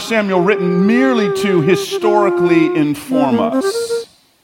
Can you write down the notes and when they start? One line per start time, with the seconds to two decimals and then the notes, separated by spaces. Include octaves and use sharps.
0.29 G4
1.91 G4
2.00 F4
3.08 C4
3.30 A#3
3.51 C4
3.62 G4
3.73 A#4
3.89 A#4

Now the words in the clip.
Samuel written merely to historically inform us.